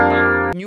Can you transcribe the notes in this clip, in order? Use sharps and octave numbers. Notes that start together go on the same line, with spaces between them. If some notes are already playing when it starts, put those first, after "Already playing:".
Already playing: F2 G3 A#3 D4